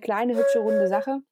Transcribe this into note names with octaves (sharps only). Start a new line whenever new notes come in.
C#5
C#5
C#5